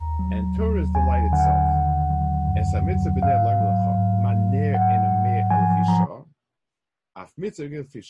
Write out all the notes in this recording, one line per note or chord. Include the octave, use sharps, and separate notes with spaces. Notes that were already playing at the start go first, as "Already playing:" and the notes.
Already playing: D#2 A#5
F#3
D#2
D#2 G#5
D3 F#5
D#3
F#3
F#2
F#3
G#2 F5
F#3
G#2
F#3
G#2 F#5
G#2
F3 G#5
F3 A#5